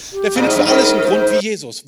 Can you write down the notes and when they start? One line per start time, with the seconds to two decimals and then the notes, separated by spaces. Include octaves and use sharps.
0.13 G4
0.36 A#2 G#4
0.46 G#2
0.56 G2
0.65 G#2 A#4
1.00 A#4
1.05 C5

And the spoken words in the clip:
der findet für alles einen Grund wie Jesus.